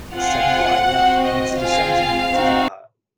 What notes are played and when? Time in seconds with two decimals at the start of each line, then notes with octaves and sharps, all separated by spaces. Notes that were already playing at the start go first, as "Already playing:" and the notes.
0.15 C4 F4 G#4 F#5
0.86 C4 F#4
1.23 D#5
1.58 C4 F4 G#4 F5
1.95 F5
2.31 C4 D#4 F#4